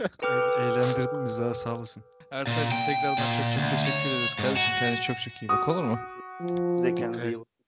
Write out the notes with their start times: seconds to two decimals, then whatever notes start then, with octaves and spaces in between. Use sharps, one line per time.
0.22 A4 B4 G5 D6 F6
2.47 A#2
2.72 G5
3.18 A#2
3.57 D2
3.86 C#5
4.39 G#2
4.57 F#4
5.49 F#4 D#6
6.40 F3